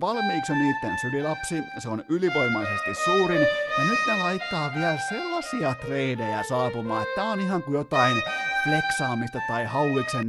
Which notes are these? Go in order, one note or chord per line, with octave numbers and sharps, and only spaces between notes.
G5
A5
A5
G5
F5
D#5
D#5
D5
D#5
F5
G5
F5
D#5
A#4
A4
A#4
C5
D#5
G5
A5
D#5